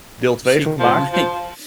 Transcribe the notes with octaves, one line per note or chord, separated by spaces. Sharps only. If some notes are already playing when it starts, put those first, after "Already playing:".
F3
F3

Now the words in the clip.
deel 2 Sequel, gemaakt. Nee.